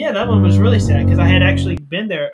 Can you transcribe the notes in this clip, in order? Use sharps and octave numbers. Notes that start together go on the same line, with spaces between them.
G2
F#1